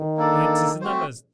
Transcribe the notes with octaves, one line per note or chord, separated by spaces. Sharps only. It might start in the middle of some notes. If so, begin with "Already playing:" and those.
Already playing: D#3
A#3 D4 A4 D5
A3 C4 F#4 C5